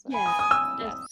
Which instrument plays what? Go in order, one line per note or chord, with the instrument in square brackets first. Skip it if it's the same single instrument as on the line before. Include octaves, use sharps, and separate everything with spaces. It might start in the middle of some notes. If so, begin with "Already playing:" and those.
[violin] G#5 [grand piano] B5
[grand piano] D#6
D#6
E6